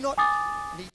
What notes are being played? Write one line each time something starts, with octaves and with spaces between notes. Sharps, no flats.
G#5 D6 D#6 A6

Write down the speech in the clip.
not need